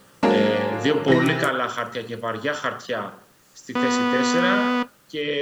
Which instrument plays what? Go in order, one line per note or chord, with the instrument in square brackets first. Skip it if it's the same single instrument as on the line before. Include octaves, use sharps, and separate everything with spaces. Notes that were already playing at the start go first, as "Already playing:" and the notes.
[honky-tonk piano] F#3 G#3 A#3 D4 G#4 A#4
C3 E3 A#6
[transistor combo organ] B3